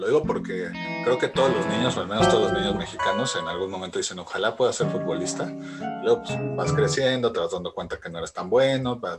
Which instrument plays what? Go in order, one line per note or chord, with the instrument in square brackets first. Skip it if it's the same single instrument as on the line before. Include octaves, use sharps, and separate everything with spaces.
[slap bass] F3 A3 C4
[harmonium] E3 [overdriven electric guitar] D#4
[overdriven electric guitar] F#2 C3 [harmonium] E3 [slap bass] F3 [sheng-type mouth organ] A4 B4 C#5
[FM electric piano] G#1 F3 F#3 G4 E5 G6
B4 C#5 F#6
[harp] D#3 F#3 G3 C#4
A3 F5 F#5
C3 G#3 E7
E2 D3 B4 D6 E6 D7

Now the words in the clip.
Lo digo porque creo que todos los niños, o al menos todos los niños mexicanos, en algún momento dicen, ojalá pueda ser futbolista. Y luego pues, vas creciendo, te vas dando cuenta que no eres tan bueno, vas